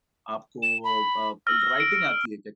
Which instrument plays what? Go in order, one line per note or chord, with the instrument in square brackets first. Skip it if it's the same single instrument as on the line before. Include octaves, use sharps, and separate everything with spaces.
[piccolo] E7
B5
[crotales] E6 F6 [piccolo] A#6
[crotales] D7